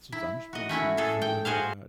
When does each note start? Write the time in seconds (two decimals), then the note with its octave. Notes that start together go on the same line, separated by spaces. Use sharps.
0.12 E4
0.53 F#4 D#5
0.69 A3 C#4 E4 F#4
0.97 A2 G#4 A4
1.22 G5
1.45 F#4 G#4 C5 F5